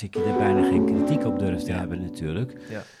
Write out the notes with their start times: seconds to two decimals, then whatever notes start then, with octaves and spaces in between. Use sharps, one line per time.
0.15 B3 A4
0.36 F#4
0.56 C#4
0.75 A3
0.94 C4 D4
1.14 B3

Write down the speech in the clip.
Dat je er bijna geen kritiek op durft te Ja. hebben, natuurlijk. Ja.